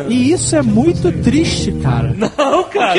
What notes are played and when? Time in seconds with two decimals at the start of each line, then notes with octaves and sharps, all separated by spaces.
0.13 G#2
0.24 A#2
0.46 C2 C3
0.68 D#2 D#3
0.91 F2 F3
1.14 D#2 D#3
1.37 F2 F3
1.59 D#2 D#3
1.83 C2 C3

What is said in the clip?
né? E isso é muito triste, cara. Não, cara.